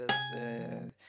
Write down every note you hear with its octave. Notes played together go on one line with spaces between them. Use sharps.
C3 G#5
A#3
F3